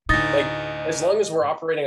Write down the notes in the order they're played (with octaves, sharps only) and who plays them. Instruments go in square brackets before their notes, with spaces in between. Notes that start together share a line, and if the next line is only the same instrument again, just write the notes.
[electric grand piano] D2 D#4 [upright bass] A2 [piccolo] D#5 [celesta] D#6 A6 A#6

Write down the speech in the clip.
Like as long as we're operating